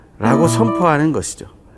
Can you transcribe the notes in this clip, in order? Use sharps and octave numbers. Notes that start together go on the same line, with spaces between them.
A#3 E4 D5 D#5
A#2
D5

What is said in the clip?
라고 선포하는 것이죠.